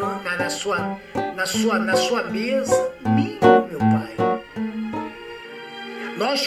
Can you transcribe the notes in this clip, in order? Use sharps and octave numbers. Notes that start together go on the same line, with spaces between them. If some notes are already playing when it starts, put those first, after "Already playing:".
G3
D4 G4
G3
D4 G4
A3
D#4 F#4 C5
A3
D#4 F#4 C5
A2
F#3 A#3 D4 F#4
A2
F#3 A#3 D4 F#4
A3
D#4 A4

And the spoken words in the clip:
na, na, sua, na, sua, na sua mesa. O mínimo, meu pai. Nós,